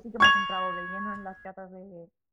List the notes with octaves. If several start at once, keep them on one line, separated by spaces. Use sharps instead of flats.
C#6 G#6 F7